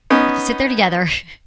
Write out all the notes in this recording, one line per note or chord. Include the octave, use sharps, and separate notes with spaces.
B3 C#4 D#4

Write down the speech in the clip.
You have to sit there together